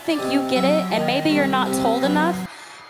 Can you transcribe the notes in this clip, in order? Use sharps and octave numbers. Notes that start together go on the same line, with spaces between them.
D5
C3 D#5
F#3 E5
D#3 D#5
C2 C#5
C3 C5
F#3 B4